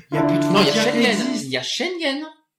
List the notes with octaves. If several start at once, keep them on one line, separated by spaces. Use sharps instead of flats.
D3 D4 E4 F4